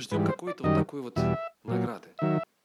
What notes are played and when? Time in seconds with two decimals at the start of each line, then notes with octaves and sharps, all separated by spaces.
0.11 G#2 E3 G3 B4
0.29 C5
0.47 D5
0.64 F#2 D#3 G3 D#5
1.16 E2 B2 G3 E5
1.68 A#2 F#3
2.19 D#3 F#3 E5